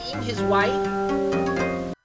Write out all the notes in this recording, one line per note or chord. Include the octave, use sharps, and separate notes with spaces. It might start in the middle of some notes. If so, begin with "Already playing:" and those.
Already playing: F4
G#2
G3
G3
G3
C#4
F2 D#5
C#5
F3 C5 D#5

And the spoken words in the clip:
Jane, his wife,